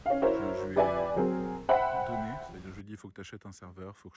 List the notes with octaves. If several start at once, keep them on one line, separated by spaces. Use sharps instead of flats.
C#4 F5
E4 F#4 A#4 C5 C#5
G4 B4 D5 E5 G#5
F#3 C4 G#4 A#4
C5 E5 F#5 G5 B5